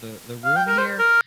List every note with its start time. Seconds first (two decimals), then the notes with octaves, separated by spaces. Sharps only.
0.45 F5
0.56 G5
0.68 A#4
0.78 C5
0.99 A#4